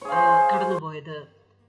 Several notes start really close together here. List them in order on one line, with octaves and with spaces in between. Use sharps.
C#5 G#4 F5 C5